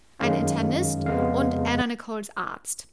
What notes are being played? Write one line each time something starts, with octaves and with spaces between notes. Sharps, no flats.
F#2 D#3 G#3 C#4 F5
F2 C#3 G#3 B3 F5